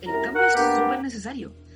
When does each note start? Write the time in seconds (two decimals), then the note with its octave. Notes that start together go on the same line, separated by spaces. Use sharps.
0.07 C2 F#2 A#4 A#5
0.35 A#4 F#5
0.54 A#3 B3 D4 G4